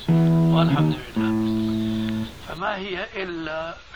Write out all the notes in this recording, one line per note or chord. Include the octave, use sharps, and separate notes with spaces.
E2 E3
C#3
D#2 D#3
A2